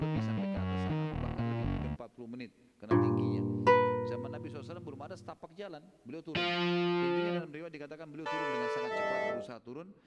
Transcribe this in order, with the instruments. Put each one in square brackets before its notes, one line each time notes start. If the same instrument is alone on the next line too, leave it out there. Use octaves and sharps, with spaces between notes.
[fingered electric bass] D#3
A2
G3
F#2
D#3
D#1
A#2
F#1
D2
[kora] G2 A#2
[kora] A#4 [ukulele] B4
[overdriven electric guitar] F3 F4
[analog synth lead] A4 [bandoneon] B4 D5
[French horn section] E2 G2 D#5 [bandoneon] E5